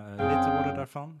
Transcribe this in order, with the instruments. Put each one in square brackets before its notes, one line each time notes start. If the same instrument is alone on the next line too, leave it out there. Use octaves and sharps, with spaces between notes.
[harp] F#1 [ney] C4 [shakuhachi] G#4 [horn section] F5 G5